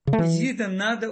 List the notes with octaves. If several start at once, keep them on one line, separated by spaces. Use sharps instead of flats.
C#3
A3
E3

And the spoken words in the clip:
И действительно надо